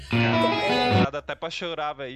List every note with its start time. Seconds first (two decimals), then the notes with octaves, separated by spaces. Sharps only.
0.13 A#2
0.33 E4
0.52 G#4
0.70 B3
0.91 G#2 F#3